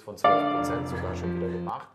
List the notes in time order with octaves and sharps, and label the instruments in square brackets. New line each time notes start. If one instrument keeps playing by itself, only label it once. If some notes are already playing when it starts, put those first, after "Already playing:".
[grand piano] D3 [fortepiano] D5 F5
[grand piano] F1
F2
F3